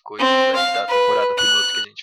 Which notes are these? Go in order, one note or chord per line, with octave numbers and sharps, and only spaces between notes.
C4
F5
B4
F#6